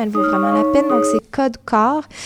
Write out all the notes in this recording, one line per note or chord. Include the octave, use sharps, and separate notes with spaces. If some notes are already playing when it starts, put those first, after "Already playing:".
D#4 C#5 D#6
F6
C#6
F5
D#4 C#5 C#6
D#4 G#4 C#5 D#6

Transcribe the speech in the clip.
Elle vaut vraiment la peine. Donc, c'est Code Corps.